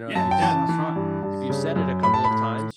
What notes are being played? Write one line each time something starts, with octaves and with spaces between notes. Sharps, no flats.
F#2 A5
G5
E3 A5
E3
G2
G2
C#3
F#2
A2 B5
A5
B5
A2